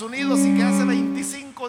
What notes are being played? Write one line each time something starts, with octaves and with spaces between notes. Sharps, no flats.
G3 C#4